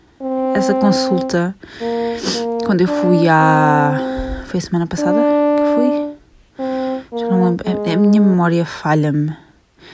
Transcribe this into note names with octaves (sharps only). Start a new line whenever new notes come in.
C4
A#3
A#3
D4
C4
D4
C4
A#3
G#3